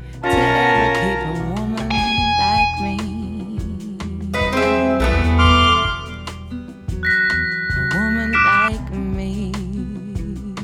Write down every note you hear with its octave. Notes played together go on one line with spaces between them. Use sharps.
C#4 F4 A#4 A5 A#5
G#5
D#4 B4
C4 G#4 E5
B1 E3 A3 B3
E2
C6 D6 F6
F#6 A#6 B6
D6 F6 F#6 B6 D7 E7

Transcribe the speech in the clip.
to ever keep a woman like me. A woman like me.